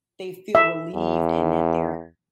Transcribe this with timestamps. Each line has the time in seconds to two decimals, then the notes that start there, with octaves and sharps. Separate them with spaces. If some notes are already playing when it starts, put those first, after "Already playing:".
0.55 E5
0.96 E2